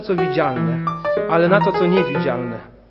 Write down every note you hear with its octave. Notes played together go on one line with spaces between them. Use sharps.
F#4
G5
E3
D6
D5
G#3
E3
A#5
G#4
B4
F3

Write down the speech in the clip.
co widzialne, ale na to, co niewidzialne.